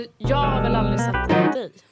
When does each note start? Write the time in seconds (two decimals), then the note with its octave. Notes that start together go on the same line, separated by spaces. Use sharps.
0.24 E1 B2
0.43 G3 G#3 A4
0.99 A#3
1.14 B1 G4 B4
1.29 D#3 F3 F#3 G#3 C#4 D#4 F#4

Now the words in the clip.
jag har väl aldrig satt dit dig.